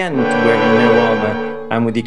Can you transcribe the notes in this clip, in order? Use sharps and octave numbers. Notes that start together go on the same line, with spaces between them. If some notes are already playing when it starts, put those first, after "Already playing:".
D3 A#3 A4 B4 C#5 G5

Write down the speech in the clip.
end wearing no armor and with your